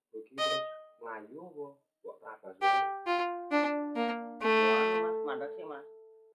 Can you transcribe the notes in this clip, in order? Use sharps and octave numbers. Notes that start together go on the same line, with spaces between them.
D#5
G4
F4
D4
A#3
A3